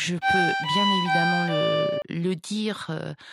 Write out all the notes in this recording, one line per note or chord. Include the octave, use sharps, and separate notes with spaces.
G5
B5
G5
D5